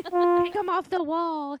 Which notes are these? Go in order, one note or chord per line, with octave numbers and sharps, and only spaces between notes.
F4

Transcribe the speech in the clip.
Take him off the wall.